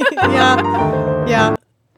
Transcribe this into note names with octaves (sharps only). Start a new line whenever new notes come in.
G2 F3 A#3 D4 C6
D#6
C6
A#5
D#2 D3 A3 G5
C5
C5
C5
A2 F3 A3 D4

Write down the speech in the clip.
yeah. Yeah.